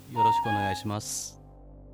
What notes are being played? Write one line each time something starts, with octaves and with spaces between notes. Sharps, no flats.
A#5
G#5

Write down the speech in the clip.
よろしくお願いします。